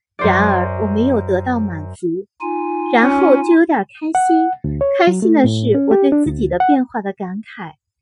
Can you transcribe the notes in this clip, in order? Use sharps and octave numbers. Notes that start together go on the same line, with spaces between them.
F#2 C5 D5
D#4 F4 G#5
C#4
F#5
D2
C#5
F#3
A3
A2
C#4
G4
D4
D2
F#5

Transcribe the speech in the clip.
然而我没有得到满足，然后就有点开心。开心的是我对自己的变化的感慨。